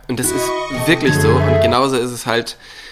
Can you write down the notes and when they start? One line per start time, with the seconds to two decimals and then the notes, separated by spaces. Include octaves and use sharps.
0.24 E4 F#4 D#5 C#6
0.74 C3 A3 A4
1.06 F#2 D3 F3 F#3 A3 G#4 G#6
1.40 E5